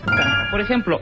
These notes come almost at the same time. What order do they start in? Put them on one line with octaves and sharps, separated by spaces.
F6 D7 G#6 F7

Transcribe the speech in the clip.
que están acá. Por ejemplo,